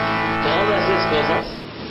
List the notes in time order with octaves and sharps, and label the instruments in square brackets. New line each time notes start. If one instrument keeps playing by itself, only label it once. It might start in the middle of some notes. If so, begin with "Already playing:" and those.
Already playing: [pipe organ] A2 E3 A3